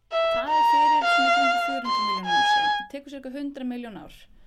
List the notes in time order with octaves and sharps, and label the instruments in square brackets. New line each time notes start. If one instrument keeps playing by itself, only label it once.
[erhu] E5
A#5
F5
C6
G#5